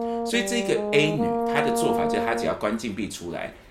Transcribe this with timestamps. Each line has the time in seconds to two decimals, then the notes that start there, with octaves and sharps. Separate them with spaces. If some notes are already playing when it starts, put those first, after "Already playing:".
Already playing: A#3
0.32 G3
0.75 G#3
1.18 A#3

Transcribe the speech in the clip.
所以这个 A 女她的做法就是，她只要关禁闭出来，